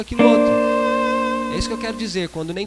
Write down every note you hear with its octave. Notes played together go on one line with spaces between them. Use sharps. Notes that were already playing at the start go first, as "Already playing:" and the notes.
A#3 D4 C5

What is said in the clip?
aquilo outro. É isso que eu quero dizer, quando nem